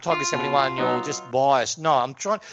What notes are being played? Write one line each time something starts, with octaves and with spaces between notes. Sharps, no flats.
F4
B2
F#3 B3 D#4